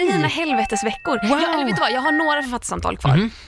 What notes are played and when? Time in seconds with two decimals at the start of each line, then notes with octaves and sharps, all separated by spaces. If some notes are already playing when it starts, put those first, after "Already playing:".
0.05 G4 E7
0.38 E7
0.49 G5
0.72 G5 A#6
1.05 F5 F6
1.39 F5 A#6
1.72 G#5 A#6
2.05 G5 A#6